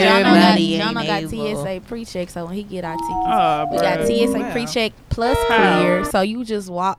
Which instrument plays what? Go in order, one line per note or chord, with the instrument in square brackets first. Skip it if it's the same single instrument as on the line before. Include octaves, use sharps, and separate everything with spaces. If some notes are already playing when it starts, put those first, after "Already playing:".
[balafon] G3 D4 E4
[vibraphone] E4 G#5 A#5
F#5
F5
C#4 D5 E5
G#3 B3 G4 A#4 D5
C4 C#4 B5
[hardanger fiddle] A#4 E5
[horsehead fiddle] D4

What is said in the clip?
Jono got, Everybody Jono got able. TSA pre-check, so when he get our tickets, Oh, we got. TSA Wow. pre-check plus How? clear. So you just walk.